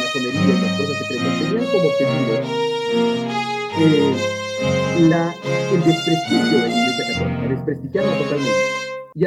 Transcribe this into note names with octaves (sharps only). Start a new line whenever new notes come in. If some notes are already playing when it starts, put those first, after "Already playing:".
Already playing: D#5
G#2 F#3 C4 D#5
A#2 F3 C4
C#5
C3 D#3 A#3
A#4
C3 F3 A#3
G#4
G#2 F3 G#3 A#4
C5
F#2 C#3 G#3 C4
C#3 F3 G#3 C5
F5
A#2 F3 G#3 F#5
F5
F2 C3 D#3 A#3
C#3 G#3 C4 C#5
C5